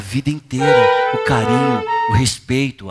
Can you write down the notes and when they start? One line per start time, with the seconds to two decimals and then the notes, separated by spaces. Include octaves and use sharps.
0.61 A#4 B4 G5
1.06 A4
1.42 B3
1.88 A#5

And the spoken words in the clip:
vida inteira. O carinho, o respeito,